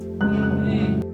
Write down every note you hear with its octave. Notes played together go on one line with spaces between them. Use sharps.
C#2 F#6
A3
F#6
C#2
A2
F#3